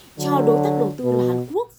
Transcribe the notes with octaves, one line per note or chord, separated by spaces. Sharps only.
D3 F#3
B2